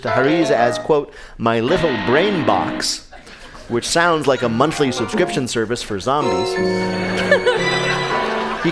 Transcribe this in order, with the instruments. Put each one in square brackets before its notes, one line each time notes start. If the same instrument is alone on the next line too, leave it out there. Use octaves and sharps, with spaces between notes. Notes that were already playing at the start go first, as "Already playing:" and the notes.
[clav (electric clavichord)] A4 B4 E5 F5
C3 F3
A3
A#1 D#5
[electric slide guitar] B3 C4 D#4 D#5 A5
[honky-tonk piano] D#2
[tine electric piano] D#3 C#6
F5 G5
B2 C4
[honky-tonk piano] B3 A#4 [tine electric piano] C6 D6 F6
[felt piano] G#3 F4 [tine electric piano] C#4 C#5
[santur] F#3 A#4 C5 [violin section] F4 E6
[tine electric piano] G#2 F#3 A6 [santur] A#4 [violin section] C#7
[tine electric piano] C#3 F3 [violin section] B5 D6 B6
[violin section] A3 B3 [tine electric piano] G4 B5 C#6 [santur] B4 D#5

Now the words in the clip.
to Haryz as, quote, my little brain box, which sounds like a monthly subscription service for zombies. he